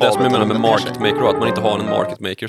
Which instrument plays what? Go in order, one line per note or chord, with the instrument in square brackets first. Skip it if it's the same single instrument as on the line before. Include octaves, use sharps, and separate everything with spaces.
[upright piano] G#3 G4
B2
C#4
B2
D3 G#4
A4
G#4
F#2 A4
G#4
F#3 C5
F#2
F3 D#5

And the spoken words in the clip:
det som jag menar med market maker då, att man inte har en market maker